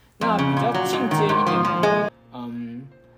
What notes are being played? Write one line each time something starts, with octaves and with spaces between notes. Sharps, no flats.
F2
C#3
A#2
F#3
G#2
D#3
G#2
F3
F3
G#3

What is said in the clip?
那比较进阶一点的呢，嗯，